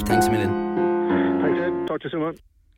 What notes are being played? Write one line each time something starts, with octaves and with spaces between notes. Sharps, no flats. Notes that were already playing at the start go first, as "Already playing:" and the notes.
Already playing: G#2
F3 F#5
F3
F3
F#2
F3